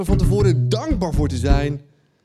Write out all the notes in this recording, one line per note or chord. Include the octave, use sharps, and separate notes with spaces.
C3 D#3
B2 C#4
B2
F3
F2 E3
C3 C4